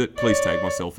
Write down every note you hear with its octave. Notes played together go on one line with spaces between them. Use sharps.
C#5 D5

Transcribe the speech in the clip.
it, please tag myself